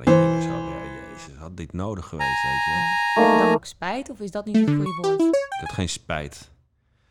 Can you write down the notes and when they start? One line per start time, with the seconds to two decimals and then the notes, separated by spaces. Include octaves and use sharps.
0.07 E3 C5
2.20 G#5 A#5
3.16 A3 A#3 D#4
4.54 A3
4.68 D3
4.86 C#6
5.04 G4
5.19 E4
5.33 C#5
5.52 G5
5.66 G#5